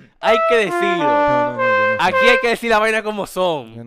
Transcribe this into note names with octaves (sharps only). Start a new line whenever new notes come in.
E5
F4
D4
C5
C5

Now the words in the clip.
Hay que decirlo. No, no, no, yo no sé. Aquí hay que decir la vaina como Yo son.